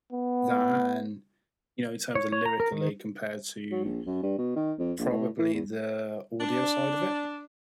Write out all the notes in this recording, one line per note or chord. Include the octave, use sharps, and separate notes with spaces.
B3
C#5
C#5
A#5
A#4
D#3
F#3
A#1
F#2
G2
B2
D#3
F2
A#1
A2
E3
E2
D4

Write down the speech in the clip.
than you know in terms of lyrically compared to probably the audio side of it.